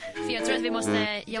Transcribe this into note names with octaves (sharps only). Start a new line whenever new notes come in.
G2 E5
G#2 E4 G#4
A#3 E4 A4 D5
C4 A4 E5
G#2